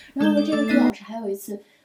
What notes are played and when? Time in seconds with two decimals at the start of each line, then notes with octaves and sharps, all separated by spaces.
0.20 G#3 A4 G6 G7
0.37 D5
0.52 A3 A4 D6
0.68 B3 D#4 D#5 A6 C7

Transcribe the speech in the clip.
然后和这位杜老师还有一次